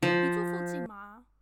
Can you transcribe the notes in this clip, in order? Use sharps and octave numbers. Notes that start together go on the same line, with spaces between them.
F3